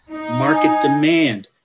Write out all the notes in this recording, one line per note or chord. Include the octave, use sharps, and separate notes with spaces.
D#4
G#5